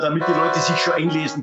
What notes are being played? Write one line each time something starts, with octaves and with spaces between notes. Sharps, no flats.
F#4 B4 C5 D5 E5
D#3 C#4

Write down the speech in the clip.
damit die Leute sich schon einlesen